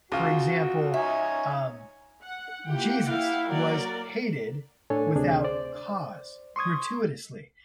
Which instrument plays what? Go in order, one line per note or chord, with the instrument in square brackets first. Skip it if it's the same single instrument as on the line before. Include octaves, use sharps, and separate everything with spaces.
[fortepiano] C#2 F4 [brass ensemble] F#4 [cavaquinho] D#6
[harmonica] D#4 C#5 G#5 [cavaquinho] E5
[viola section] F#5
[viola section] A#3 F#5 G5 [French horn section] E4 F4 G4
[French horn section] E4 [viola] F5
[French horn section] F#3 [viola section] A#3 [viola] A#4 D5
[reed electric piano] A2 D4 A4 C#5 G#5
D2 C3 D4 G#4
C5 D5
C6 C#6 D#6 G#6